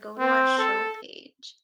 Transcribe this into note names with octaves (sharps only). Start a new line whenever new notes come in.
C4
A4